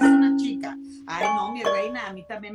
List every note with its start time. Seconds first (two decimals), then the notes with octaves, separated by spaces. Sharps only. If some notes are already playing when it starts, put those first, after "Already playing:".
0.01 C#4 E4 C5
1.21 D#5 G#5 C#6
1.65 D5 D#5 C#6